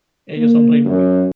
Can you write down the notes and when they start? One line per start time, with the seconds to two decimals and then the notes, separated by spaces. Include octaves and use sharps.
0.37 A#3
0.85 F#2